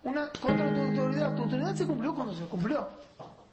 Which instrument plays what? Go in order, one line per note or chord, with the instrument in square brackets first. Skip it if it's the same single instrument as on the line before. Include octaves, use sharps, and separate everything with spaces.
[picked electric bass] D#3 G#3